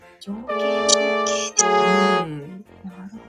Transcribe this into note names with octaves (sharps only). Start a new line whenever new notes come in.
A3 G#4 D5
F#3 A3 G#4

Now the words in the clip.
情景ね。うん、なるほど。